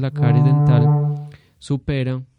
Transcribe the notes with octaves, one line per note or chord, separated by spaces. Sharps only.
D3